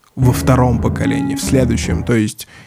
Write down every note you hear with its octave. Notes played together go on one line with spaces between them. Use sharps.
D#2 D3 C#4
F2 D3 G#3
C#4
D#2 G3
E2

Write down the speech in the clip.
во втором поколении, в следующем. То есть